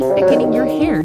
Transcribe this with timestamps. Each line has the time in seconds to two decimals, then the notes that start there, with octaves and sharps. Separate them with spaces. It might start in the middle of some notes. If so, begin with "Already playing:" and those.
0.01 C3
0.11 G3
0.21 F#3
0.32 D#3
0.42 D#3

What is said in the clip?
thickening your hair